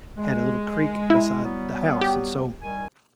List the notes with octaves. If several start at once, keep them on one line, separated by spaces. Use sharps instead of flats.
G#3
E4
F#3 G3 B3
G4
D#3 G3 G#5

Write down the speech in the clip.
had a little creek beside the house, and so